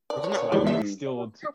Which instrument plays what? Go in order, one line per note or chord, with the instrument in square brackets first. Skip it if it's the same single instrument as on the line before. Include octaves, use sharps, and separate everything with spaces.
[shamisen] D5
C#5
D5
C#5
[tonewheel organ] E3 G#3 [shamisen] D5
[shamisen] E5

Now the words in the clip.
Wasn't that like done? distilled